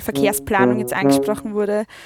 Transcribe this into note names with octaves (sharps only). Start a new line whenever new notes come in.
C#3
B2
C#3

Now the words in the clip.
Verkehrsplanung jetzt angesprochen wurde.